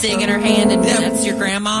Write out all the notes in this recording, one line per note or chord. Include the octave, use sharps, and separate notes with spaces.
G#3 A#3
G#3 A#3
A3 B3
A#3 C4